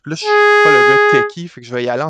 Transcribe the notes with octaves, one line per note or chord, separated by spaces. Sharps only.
G#4